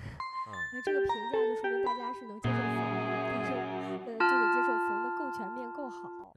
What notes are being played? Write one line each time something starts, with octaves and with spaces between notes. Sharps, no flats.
C6
A6
G4
A#5
A4
G4
B5
F#2 A#2 G#4
F4 A5 F6